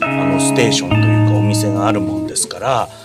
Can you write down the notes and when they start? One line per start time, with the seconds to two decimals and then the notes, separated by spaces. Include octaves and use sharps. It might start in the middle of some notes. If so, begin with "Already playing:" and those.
0.02 C#3 D#4 E5
0.91 A2 D#4 A5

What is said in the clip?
あの、ステーションというかお店があるもんですから、